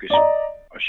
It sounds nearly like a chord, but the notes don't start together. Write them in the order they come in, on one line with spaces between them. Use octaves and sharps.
D5 A#5 D#5